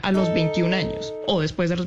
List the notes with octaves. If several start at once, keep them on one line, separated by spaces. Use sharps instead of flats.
D#4 A4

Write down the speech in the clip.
a los 21 años o después de los